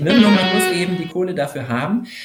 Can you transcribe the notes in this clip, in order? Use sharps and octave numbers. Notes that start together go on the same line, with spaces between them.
C#4
G#3
A#4
F#3
F#4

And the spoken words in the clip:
Ne? Nur man muss eben die Kohle dafür haben.